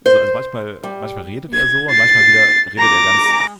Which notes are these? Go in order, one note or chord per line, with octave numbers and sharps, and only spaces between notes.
C5
G3
G#6
A6 C7
A#5 D6